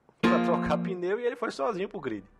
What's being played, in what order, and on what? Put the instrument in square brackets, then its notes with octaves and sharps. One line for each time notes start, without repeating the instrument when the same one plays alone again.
[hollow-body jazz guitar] F3 A#3 F4 G#4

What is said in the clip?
para trocar pneu e ele foi sozinho pro grid.